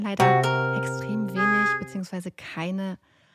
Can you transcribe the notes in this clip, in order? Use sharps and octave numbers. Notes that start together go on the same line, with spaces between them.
C3 F#4
A#4
G#4